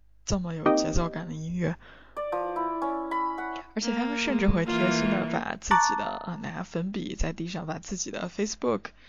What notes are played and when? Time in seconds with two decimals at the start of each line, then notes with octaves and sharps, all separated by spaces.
0.66 A#3 C4 D#4 G4 D#5 G5
2.17 D5
2.32 F3
2.56 E4
2.82 C#4
3.11 B5
3.38 F#5
3.83 A#3
4.26 G#3
4.67 E3 A#3 F4
5.71 A5 A#5 C#6 D6 F#6 A6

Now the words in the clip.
这么有节奏感的音乐。而且他们甚至会贴心的把自己的啊拿粉笔在地上把自己的 Facebook